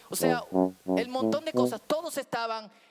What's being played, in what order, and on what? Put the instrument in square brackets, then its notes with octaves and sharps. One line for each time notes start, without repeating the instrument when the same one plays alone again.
[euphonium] E2
F#2
F#2
A2
B2